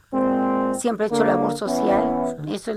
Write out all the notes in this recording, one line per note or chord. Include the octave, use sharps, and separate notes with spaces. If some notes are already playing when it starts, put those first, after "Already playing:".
A#2 G#3 C4
D3 A#3
E3 B3 C#4 E4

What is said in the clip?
siempre he hecho labor social, eso es